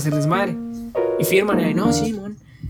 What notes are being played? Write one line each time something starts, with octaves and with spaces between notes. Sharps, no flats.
D#5
A#3
F4 F#4 A#4 B4 C#5 D#5
F3 F#3 G#3 A#3 D#4
E2 D3 E3 D4 A#4 F5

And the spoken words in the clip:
ser desmadre. Y firman, y ahí, no, sí, mon.